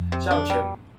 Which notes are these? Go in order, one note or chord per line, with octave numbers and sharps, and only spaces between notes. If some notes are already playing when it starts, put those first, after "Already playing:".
Already playing: F2
C3
D4
G3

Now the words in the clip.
像以前